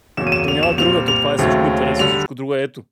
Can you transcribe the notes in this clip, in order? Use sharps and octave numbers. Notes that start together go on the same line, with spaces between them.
E2 C#3 F#3 A#3 E7
D#7
E7
F7
E7
A#2 G3 C4 F7
F7
D#2 C#3 F#3 A3 C4
D3 G3 F7